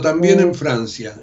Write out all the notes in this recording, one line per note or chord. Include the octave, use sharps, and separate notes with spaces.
F3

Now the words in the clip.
también en Francia